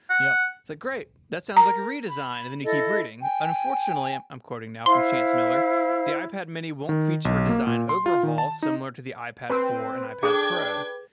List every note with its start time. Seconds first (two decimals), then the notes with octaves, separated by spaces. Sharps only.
0.10 F#5
1.57 A#4 A#5
2.09 B5
2.65 E4 A4 D#5
3.22 G5 G#5
4.86 E4 C5 F5 C6
6.89 D#3
7.25 B1
7.49 A#3
7.67 A#2
7.89 C6
8.06 F4
8.23 D#3
8.38 A5
8.62 D#4
9.50 C4 B4
10.23 D4 G#4 A4 G5 D6 G#6